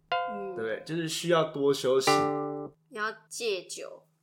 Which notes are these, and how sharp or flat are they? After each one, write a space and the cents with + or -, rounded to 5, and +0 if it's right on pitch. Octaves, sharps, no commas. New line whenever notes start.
C5 -40 F5 +10
D3 +0 G4 +10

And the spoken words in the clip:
嗯。对不，对？就是需要多休息，你要戒酒，